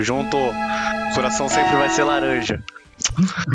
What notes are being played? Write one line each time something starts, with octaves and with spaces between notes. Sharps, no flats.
A3 E5 G#5
E4 F#4 E5 F#5 A#5